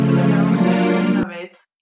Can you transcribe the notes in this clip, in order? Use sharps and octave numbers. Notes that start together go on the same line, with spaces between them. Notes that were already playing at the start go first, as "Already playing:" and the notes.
Already playing: C#3 F3 A3 C#4
F#3 A#3 D4 F4 A#4